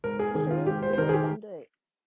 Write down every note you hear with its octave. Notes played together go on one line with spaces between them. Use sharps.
G#2 A#4
G#4
D#3 G#4
F4
G#2 G4
C5
C5
D#3 A#4
G#4
G4